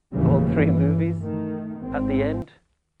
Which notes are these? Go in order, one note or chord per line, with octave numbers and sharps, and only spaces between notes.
F1 D#2 A2 C#3 E3 G3
G2 E3
D#3 A3
G#1 C4